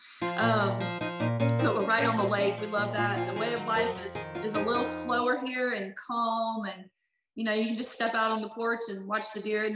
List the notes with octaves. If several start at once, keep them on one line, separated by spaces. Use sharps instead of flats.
F3 F4
A#2
A#2
F3
F3 D#4
A#2 D#4
A#2 C#4
F3 C4
F3 C#4
A#2 C#4
A#2 C4
F3 C#4
F3
A#2 F4
A#2 F4
F3 F4
D#3 G#4
F#3
F2 A#4
F2
D#3 G#4
F#3 F4
F2 D#4
F2 D#4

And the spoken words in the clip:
Um, but we're right on the lake. We love that. The way of life is is a little slower here and calm, and you know you can just step out on the porch and watch the deer in